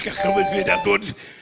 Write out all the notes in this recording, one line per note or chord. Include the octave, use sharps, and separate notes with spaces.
D5 G5
C#5
A5